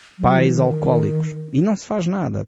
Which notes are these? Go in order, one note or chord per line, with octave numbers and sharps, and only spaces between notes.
F#3
E3
D#3